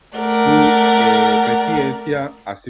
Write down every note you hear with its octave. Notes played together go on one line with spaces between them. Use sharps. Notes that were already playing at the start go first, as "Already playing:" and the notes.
A3 A#4 D5 F#5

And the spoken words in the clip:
su eh, presidencia hace